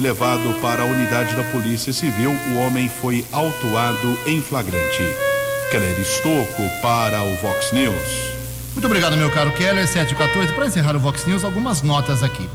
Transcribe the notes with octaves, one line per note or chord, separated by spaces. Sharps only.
E4
D#4
F4
B4
C5
C#5
C5
C5
F5
D#5
C#5
C5
C5
A#4
A#4
A#4
A#4
B4